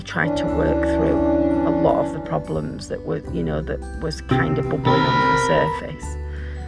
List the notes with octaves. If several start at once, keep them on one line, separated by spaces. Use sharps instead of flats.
E3 C#4 D4
C3
C3 A#4 B5 A6